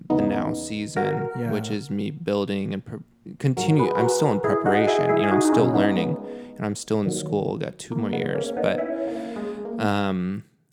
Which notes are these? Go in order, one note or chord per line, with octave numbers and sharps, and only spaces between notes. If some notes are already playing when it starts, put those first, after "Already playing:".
E2 C#3 E3 B3 D#4
F#4 A#4
G#2 F#3 F#4 A#4
G#4 B4
B4
F#4 A#4
E4 G#4
D#4 F#4
E4 G#4
E4 G#4
G#4
D#4 F#4
D#4
C#4 E4
B3 D#4
G#3 B3
D#2 D#3 F#3
A#3
G#3 B3
A#3 C#4
B3 D#4
C#4 E4
A#3
G#3
A#3